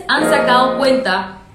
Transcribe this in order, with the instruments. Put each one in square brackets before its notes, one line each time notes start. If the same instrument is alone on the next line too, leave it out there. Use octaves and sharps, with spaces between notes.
[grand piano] F3 G#3 A#3 D#5